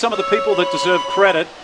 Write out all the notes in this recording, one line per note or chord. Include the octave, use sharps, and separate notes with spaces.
C#5 E6
B5